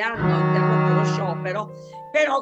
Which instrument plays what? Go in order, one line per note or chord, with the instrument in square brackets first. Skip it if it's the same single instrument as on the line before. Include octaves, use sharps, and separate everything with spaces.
[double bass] D#3 F#3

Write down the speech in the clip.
hanno interrotto lo sciopero, però